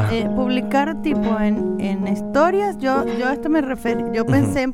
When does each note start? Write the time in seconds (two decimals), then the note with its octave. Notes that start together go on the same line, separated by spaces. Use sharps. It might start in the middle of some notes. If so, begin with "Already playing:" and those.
Already playing: A#3
0.19 G#3
1.10 G#3
1.57 F#3
2.02 G#3
2.95 A#3
3.88 A#3
4.33 C#4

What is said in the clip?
Eh, publicar tipo en, en historias, yo yo a esto me referí, yo pensé en